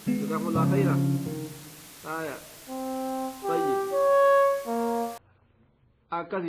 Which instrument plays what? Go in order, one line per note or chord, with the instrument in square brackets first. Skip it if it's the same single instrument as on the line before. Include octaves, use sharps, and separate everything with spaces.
[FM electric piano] D#3 G#3 B3
[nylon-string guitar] C#3 F3
[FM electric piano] D4
[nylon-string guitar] D#3
[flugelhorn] C4
G4
C#5
A#3